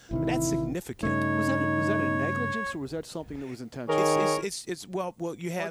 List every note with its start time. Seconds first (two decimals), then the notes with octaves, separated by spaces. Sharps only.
0.11 A1 C3 D#3 E4
1.03 G2 C#3 A3 D#4 C#5
3.88 D#3 G#4 A#4 C#5